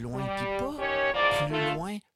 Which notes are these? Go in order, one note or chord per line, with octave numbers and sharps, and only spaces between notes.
G3
D#3 C#4 G4 C#5
E2 G#2 F3 A#3 D5
A3 F4 A4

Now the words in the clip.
loin, puis pas plus loin